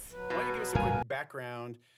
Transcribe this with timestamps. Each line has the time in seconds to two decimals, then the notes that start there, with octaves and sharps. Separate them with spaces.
0.12 F#3 B4
0.30 B2
0.75 G#2 G3 A#3 A#4 F5 G#5